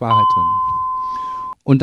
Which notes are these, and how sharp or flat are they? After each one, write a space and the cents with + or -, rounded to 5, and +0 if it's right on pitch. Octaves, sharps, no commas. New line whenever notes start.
C6 -30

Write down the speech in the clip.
Wahrheit drin. Und